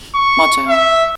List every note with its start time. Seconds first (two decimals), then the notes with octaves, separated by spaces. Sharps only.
0.15 C#6
0.68 E5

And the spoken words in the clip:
맞아요.